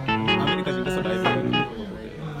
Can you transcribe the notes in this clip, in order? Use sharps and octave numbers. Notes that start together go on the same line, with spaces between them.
A2 A4
F#3 G#4
F#3 G#4
F#3
F#3
F#3
B1 G#4
B1
G#4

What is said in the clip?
アメリカ人がそのライブをやるっていうことで。